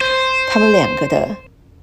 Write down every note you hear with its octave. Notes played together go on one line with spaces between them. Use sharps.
C5